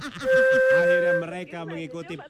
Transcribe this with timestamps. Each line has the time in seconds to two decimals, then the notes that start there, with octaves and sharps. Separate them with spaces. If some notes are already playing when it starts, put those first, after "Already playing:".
0.24 C5